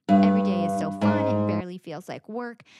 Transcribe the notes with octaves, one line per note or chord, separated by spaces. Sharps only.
G2
G#2